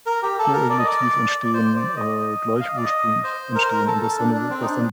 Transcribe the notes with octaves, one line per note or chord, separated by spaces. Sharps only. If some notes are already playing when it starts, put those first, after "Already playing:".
A#4
G4
A4
A#4
D5
D#5
D5
D5
C5
D5
D#5
F5
D#5
D5
D#5
C5
A#4
C5
A#4
A4
A4
D4
D4
C4
D#4
D4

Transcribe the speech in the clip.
koevolutiv entstehen, äh, gleich ursprünglich entstehen und dass da, eine, dass da eine